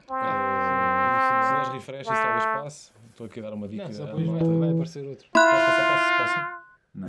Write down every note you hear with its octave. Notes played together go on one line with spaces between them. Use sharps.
C4
A3
E3
E3
E4 F4 C6 F#6